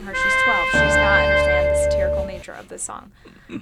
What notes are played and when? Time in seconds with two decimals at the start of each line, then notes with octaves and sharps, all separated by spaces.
0.15 C5
0.73 D2 D4